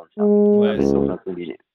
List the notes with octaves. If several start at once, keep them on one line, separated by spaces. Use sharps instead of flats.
G#3
C#2